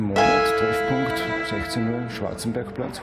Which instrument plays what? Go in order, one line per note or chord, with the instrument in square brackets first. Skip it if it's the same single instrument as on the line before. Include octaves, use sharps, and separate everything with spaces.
[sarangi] E4 [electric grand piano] A4 F5 [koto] E5 G#5